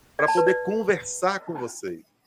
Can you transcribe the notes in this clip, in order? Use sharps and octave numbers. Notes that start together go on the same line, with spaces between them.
D5
A5
B4
D5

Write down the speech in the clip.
para poder conversar com vocês,